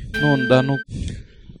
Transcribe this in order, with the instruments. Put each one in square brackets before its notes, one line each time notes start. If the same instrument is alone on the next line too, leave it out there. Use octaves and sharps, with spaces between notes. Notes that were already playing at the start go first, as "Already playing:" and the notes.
[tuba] A3 [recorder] G6